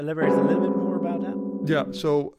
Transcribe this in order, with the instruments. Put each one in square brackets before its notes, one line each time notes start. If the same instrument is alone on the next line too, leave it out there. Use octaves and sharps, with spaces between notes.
[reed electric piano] G3 G#3 C4 C#4 F#4 B4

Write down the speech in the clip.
elaborate a little bit more about that? Yeah. So,